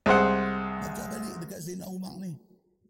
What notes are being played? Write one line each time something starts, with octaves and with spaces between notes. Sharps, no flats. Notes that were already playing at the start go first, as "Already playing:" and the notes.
C2 G#3 C5 F#5